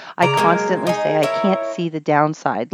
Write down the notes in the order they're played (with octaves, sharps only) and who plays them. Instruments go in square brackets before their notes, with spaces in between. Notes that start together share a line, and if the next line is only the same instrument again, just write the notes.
[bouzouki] C#3 D5 A#5
F#3 G#3 A#3
D#4 G#4
E4 A#4 C#5